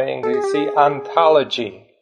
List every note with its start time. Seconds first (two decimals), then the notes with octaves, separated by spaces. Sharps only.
0.23 A4
0.33 G#4
0.44 G4
0.54 G#4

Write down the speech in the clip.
انگلیسی انتالوجی